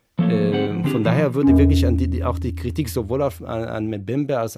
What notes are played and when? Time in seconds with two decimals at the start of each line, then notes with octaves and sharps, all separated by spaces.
0.19 F3 A3 A#3 C#5
0.51 D2 G3 C4 C5 F#5
0.71 F3
0.84 D3 C4 D4 G4 G#4
1.04 B2 E3 F3
1.43 E2 C#4